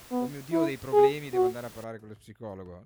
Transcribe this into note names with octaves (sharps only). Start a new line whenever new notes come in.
B3
E4
G#4
F#4